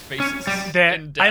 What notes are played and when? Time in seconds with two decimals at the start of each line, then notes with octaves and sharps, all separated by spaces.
0.20 C#4
0.47 G3